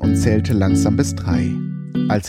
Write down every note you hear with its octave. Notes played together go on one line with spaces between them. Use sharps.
F#2 E3 A3 C#4
F#2 E3 A3 C#4
D3 F#3 B3
D3 F#3 B3